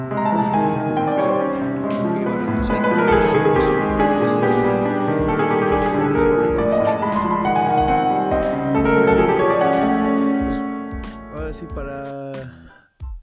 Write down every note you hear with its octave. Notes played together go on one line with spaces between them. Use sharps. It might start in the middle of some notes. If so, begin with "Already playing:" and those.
Already playing: C3 C4
G#3
A#5
A5
E3
A5
D#3 G#5
D#3
C4 G5
D5
G3 C#5
C5
C#4
C3
G#3
F3
B3 B4
A2
G#3 B4
B4
F3
A#4
A4
D#3 G#4
D#3 G#4
G#4
C4 G4
G#3
D4 G#4
A#2
B3 G4
G3
D4
D#3
A#3 A4
G#4
G3 G4
G4
D4 G#4
G#4
D3
A4
A#3 A#4
F3
A2 D5
D#5
A2
A5
G#3 B5
C6
F3
B5
D#3 F#5
G#5
D#3 F#5
F#5
C4 F#5
G3
C4 D#5
C#3
A3 A4
A#4
F#3
A4
F3 G#4
G4
F3 C#5
D5
C#4 F#5
A3
C#4